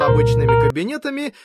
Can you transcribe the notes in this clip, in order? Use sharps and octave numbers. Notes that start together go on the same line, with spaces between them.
C5
C2 A#2 A#4
A#4